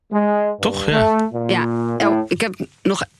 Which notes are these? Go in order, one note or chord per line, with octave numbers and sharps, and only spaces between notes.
G#3
G2
A3
A#2
A2